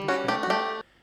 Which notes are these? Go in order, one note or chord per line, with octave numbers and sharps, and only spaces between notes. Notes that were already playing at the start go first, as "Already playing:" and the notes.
Already playing: G3
C#4 F#4
A3 G4
F#4
A3 G4